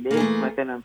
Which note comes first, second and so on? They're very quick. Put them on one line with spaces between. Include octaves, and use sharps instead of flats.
A#3 E3 G#4 A3